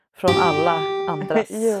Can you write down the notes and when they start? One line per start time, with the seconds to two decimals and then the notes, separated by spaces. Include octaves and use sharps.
0.28 G4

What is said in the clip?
Från alla andras